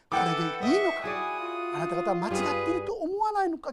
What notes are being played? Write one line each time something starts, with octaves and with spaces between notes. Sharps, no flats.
E3 A4 B4 F#5 G5 D6
D#5 E5 C#6
E4 F#4 G#4 D5 G#5 D#6
F4
G2 G3 G#4 B4